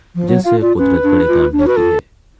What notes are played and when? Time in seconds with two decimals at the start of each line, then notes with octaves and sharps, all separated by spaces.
0.15 F3
0.28 F#3 C#5
0.44 F4 F5
0.60 F4 D5
0.78 C#4 B4
1.03 D4
1.27 F4
1.52 D4
1.59 C#5
1.66 F#4 B4
1.76 F4 A4